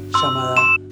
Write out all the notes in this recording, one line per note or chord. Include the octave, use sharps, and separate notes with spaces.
C6 E6
C6 E7